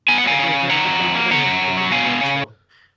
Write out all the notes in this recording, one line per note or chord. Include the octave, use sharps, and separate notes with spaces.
B3 G#5
F#5
F#3 F5 G#5
C#3
C#3
D#3 F#5 A#5
F2
F2
A#3
B3 F#5 A#5
F#2
F#2
F#3
B3 F5 G#5
B3
C#3